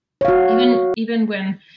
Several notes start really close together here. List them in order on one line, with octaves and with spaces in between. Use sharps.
C#5 F5 F#4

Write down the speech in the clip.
even even when